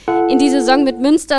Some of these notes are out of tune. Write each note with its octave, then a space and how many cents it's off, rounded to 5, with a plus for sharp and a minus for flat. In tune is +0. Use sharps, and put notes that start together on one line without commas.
F4 -45 A4 -20 F#5 +0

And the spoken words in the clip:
in die Saison mit Münster.